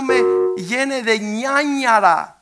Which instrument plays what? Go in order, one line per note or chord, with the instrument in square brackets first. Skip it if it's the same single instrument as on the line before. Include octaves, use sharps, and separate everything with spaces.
[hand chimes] F#4 A#4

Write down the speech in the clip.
me llene de ñañara